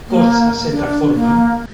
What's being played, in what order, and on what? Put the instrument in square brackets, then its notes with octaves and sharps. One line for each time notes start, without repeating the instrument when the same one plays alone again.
[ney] A#3
D4
A#3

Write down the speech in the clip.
cosas se transforman.